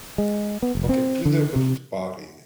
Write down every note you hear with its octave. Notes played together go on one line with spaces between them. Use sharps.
G#3
B3
F1
C4
D3
C3